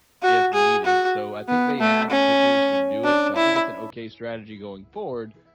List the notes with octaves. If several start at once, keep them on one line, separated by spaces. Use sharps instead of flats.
F#4
G#4
F#4
B3
A3
C#4
D4
E4